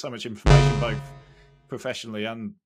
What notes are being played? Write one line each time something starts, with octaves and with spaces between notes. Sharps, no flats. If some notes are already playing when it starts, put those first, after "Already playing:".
G1 C#3